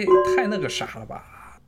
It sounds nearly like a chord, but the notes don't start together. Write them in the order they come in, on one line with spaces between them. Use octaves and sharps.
F#4 C6 D5